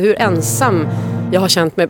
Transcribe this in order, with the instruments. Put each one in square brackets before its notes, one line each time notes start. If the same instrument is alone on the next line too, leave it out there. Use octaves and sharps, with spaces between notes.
[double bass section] A2 C3 D#3 F3 A#3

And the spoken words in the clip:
hur ensam jag har känt mig.